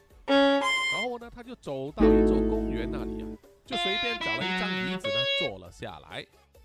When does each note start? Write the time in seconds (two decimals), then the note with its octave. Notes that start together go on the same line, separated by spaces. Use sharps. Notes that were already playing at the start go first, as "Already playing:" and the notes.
0.27 C#4
0.62 C6
1.99 G#1 A3 D#4 E4 F#4 A4
3.73 F4
4.21 E4
4.41 F#3
5.05 C#5